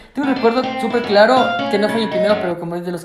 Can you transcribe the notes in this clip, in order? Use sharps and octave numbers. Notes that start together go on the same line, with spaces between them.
B3
D4
C4
E4
F#2
F5
C#4
C#3
D#4
F#2